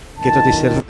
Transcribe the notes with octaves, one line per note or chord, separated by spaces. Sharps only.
G1 F#2 D#3 A5